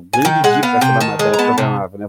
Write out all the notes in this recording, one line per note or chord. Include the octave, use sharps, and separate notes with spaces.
G#5
D#3 G5
G#3 F#5
B3 F5
C3 G5
D#3 A5
G#3
A#5
B3 A5
C3